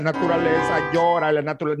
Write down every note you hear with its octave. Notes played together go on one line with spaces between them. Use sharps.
C2 G2 B3 C#4 D#4 C5 B5
G4 G#5 C6
B5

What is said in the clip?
naturaleza llora, la naturaleza.